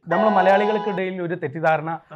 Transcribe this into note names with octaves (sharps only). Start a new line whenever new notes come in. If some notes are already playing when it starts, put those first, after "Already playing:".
G#4 B4 E5 F#5 C6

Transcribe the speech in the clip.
നമ്മൾ മലയാളികൾക്കിടയിൽ ഒരു തെറ്റിദ്ധാരണ